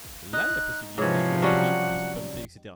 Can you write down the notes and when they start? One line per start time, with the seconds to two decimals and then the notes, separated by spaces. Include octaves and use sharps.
0.33 D#4 F#6
0.98 G#2 C3 E3 F3 C#5
1.42 F#3 G3 C#4 F#5